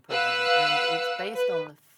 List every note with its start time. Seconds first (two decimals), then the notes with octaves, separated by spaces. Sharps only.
0.11 B4 F5 F#5 E6 F#6
1.35 B4